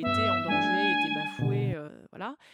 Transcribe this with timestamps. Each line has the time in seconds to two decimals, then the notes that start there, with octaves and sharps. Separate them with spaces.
0.03 G2 B3 E5
0.48 G3 A3 D4 G#5
1.39 B2 D3